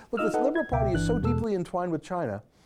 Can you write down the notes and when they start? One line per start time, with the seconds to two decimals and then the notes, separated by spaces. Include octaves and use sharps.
0.17 D#4 F4 D#5 E6 F6
0.34 D#4 A4 B4 D#5 F#5
0.55 G#6
0.72 C#2 B2 E5 G5 D6
0.93 G1 E3 D4 F#6
1.22 E2 B2 G#3 A4 E6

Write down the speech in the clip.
Look, this Liberal Party is so deeply entwined with China.